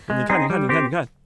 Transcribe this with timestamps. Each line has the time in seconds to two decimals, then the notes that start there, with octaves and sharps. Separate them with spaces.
0.10 G#3
0.29 C4 D#4 G#4
0.50 G3
0.69 C4 G4